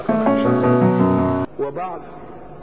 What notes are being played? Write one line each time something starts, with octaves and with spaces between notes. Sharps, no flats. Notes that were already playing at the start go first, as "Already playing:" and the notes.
A3
C#4
B2
B2
F#3
F#2
F#2